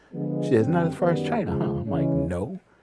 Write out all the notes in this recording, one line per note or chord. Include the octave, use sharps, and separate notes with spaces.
D3 F3 G#3 B3
F#2 D3 G3 C4
F#2 D#3 G3 B3
C#3 F3 G#3
C#3 E3 G#3 C#4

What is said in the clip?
She says, not as far as China, huh? I'm like, no.